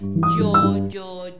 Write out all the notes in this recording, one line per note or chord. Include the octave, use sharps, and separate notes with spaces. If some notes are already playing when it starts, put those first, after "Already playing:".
Already playing: G2
E3
D#6
G2
E6
G2